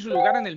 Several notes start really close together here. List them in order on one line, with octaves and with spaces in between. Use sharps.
C5 F#5 G5